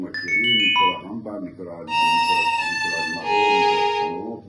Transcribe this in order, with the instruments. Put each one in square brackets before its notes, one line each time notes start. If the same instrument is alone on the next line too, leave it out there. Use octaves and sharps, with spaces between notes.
[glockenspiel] A6
C#7
F#7
D#7
B5
[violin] A#5 E7
A5
G#4 A#4